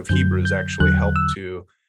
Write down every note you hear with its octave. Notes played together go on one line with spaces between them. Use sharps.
F#2 D3 F#3 G6
G6
E2 D3 F#3 F#6
E6